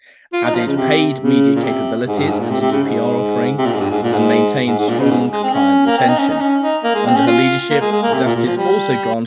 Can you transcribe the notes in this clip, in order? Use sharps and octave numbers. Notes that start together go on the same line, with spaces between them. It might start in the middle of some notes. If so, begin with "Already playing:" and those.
F4
D#4
F3
C#3
C3
C#3
A#2
C3
G#2
G2
G#2
A#2
C3
C3
C#3
G#2
C3
A#2
G#2
G2
G#2
A#2
G#2
G#2
G#2
A#2
C#3
G#2
G#3
C4
C#4
A#3
C4
D#4
C#4
D#4
C#4
D#4
A#3
G#3
C4
C#4
F4
A#3
G#3
G#3
A#3
C3
A#2
A#2
F3
G3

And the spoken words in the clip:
added paid media capabilities and a new PR offering, and maintained strong client retention. Under her leadership, Audacity has also gone